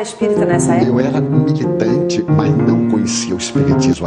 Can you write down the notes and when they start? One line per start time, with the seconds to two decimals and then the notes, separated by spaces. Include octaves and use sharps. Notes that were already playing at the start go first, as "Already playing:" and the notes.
0.21 G#3
0.37 F3
0.52 C3
0.69 A#2
0.92 C3
1.17 C#3
1.32 D#3
1.64 F3
1.87 F3
2.28 D#3
2.44 C#3
2.59 A#2
3.55 C#3
3.71 C3